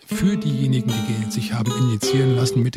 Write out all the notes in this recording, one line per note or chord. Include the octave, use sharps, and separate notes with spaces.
G#3 A3
D4 A#4 G5
G#4 B4
G2 C4 F#4